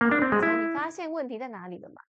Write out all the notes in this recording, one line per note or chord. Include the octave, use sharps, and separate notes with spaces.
A#3
D4
C4
G#3
E4